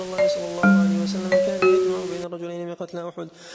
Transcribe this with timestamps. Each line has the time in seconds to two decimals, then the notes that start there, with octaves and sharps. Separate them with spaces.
0.18 D5
0.63 G3
1.32 C#5
1.62 F#4